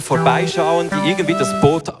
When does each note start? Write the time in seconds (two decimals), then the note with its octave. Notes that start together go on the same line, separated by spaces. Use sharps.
0.15 E3 G4
0.53 G4
0.92 G3 D5
1.30 E5